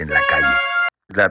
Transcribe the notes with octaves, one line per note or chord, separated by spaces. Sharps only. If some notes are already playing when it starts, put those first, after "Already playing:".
C#5
F5